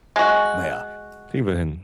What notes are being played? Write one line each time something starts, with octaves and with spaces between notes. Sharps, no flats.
G#3 F#4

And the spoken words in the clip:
Naja, Kriegen wir hin.